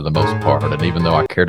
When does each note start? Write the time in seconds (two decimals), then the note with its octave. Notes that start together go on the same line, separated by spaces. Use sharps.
0.15 G#2
0.22 A2
0.41 G#2
0.61 A#2
0.79 A#2
0.99 C3
1.11 C3